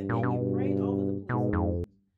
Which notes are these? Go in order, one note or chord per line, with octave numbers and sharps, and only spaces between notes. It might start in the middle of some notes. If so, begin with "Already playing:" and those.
Already playing: G2
A#2
B2
G2
G#2 B2
F2